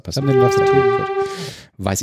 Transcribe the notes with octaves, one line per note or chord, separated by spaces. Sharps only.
G4